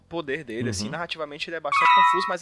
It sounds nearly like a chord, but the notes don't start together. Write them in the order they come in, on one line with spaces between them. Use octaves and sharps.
C#6 D#6 B5 E6 A#6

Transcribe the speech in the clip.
poder dele. Assim, narrativamente, ele é bastante confuso, mas